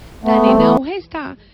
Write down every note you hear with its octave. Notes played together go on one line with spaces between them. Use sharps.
A3 B3
C4
E3 B3